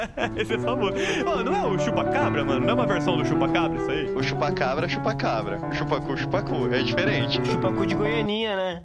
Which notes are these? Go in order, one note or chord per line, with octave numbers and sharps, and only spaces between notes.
A2
A2
B2
D4
G3
G3
E3
G4
F#3
F#3
D3
D4
A2
F#4
A2
A2
B2
D4
D3
D3
B2
E4
E3
E3
E3
G4
G3
G3
C#3
F#4
F#3
F#3
C#3
C#4
C#3
E4
E3
E3
D3
D3
E3
E3
C#3
C#3
B2
B2
A2
D4
C#3
C#3
B2
A4
A2
E4
D3
D3